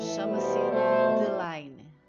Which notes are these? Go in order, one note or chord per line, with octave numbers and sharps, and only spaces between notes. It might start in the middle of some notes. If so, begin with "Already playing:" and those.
Already playing: A2 E3 A3
E2 B2 G3 C5
B2 A3 C5
A2